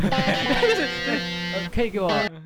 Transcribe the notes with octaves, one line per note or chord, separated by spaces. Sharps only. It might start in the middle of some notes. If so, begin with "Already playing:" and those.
D3 C4
E3
B3
F3
G#3 A3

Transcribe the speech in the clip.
就是就是 呃，可以给我